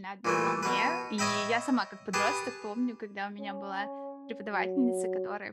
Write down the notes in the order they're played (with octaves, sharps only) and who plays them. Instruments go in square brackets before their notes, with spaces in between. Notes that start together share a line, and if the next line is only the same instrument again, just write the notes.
[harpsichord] A#2 E3 A3
B2 B4
C#5 D#5 E5 G5 B5
G4 G#4 B4 A5
[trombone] C#4
F#3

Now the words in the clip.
на одной волне. И я сама как подросток помню, когда у меня была преподавательница, которая